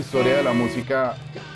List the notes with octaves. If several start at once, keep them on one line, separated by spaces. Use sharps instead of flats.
F#3 E4 F#4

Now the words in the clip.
historia de la música